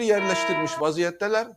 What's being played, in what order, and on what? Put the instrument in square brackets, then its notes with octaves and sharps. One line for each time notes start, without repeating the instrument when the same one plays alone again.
[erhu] E4 [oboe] A#4